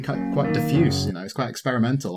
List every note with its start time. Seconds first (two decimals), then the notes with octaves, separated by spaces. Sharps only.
0.13 F#3 A#3 C#4
0.43 D#3 A#3 D#4
0.74 F#2 C#3 F#3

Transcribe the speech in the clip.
quite, diffuse. You know, it's quite experimental.